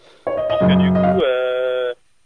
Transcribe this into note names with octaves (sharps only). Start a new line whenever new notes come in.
C#5
D#5
D#5
F#2 C#3 F#3
D#5
F5